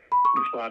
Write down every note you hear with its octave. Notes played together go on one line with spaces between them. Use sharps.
B5
C#6
D#6